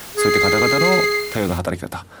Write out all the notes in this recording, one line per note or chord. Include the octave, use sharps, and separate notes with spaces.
G#4 C7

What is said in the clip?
そういった方々の多様な働き方、